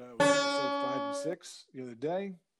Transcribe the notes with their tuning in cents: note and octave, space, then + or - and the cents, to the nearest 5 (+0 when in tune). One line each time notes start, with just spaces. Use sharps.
C#4 +35